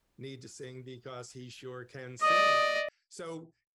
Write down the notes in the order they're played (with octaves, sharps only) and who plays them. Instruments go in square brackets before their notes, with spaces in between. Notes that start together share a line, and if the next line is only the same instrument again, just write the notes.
[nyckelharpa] D5 D#5 [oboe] D#6